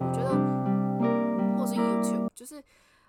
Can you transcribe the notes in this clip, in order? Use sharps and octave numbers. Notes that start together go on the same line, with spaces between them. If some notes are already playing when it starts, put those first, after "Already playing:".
Already playing: F2 C3 D4 G4
C3 G3 D4 G4
G3
A#3 E4 A#4 D5
G3
A#3 E4 A#4 D5